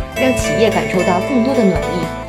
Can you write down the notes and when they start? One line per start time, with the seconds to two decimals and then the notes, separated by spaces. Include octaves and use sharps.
0.16 A2 E5
0.44 A2 D5
0.72 A3 C#5
0.99 A2 A4
1.27 A2
1.55 A3
1.83 B3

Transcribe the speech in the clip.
让企业感受到更多的暖意。